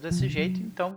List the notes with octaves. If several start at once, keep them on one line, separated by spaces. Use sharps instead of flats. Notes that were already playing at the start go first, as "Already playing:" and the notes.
F3
C3
D3
F#3